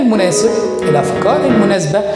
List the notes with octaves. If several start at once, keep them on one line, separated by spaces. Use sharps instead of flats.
B3 D#4 F4
G#4
A#4
G#3 B3 G#4
F#4
F#3 A#3
D#3 F#3
D#3 F#3 F4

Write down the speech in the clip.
المناسب الأفكار المناسبة